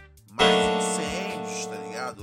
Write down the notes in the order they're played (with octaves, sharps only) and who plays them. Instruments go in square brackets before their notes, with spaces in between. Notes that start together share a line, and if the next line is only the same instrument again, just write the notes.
[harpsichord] F#3 A3 A#3 D4 D#4 B4